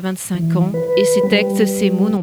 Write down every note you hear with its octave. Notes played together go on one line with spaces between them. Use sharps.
E3
B4
G3